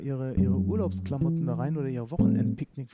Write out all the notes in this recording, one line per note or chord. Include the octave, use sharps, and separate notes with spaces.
F#2 G3
E3
A2 G3 A3 C4